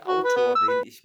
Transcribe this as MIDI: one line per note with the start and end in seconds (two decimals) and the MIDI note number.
0.08 0.19 66
0.24 0.36 71
0.36 0.52 59
0.55 0.67 88
0.68 0.79 71